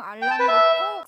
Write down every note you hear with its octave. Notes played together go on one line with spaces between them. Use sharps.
G5
A5
B4
E5